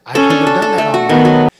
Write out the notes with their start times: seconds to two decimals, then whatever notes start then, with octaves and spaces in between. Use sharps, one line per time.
0.15 C#4 A4
0.30 D4
0.47 A4
0.62 A4
0.78 A3
0.94 F#4
1.09 D#3 B3
1.25 F#3